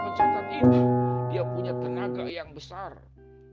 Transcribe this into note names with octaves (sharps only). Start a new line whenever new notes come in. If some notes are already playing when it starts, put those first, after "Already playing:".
Already playing: F5 C6
G#5
B2 B3